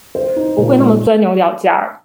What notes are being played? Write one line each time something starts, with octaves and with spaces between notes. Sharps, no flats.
C5
D#4
A#2
G#3